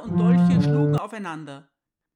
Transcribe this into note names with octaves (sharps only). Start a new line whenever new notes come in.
F3
D3